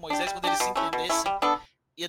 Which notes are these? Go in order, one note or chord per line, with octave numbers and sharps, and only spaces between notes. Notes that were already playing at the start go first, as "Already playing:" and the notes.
D4 G4
G3
D4 G4
B2
A3 C#4 E4
B2
A3 C#4 E4
G3
B3 D4 A4